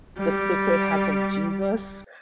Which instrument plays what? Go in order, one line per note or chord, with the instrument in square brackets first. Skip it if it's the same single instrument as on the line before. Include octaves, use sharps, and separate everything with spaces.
[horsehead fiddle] G3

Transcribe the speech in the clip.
the Sacred Heart of Jesus.